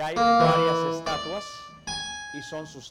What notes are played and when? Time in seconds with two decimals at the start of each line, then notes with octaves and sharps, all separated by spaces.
0.16 A#3
0.40 E3
1.06 D5
1.87 G#5